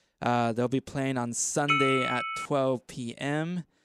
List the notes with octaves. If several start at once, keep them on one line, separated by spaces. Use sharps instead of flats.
E6 C#7 D#7 F#7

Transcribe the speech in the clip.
Uh, they'll be playing on Sunday at 12 p.m.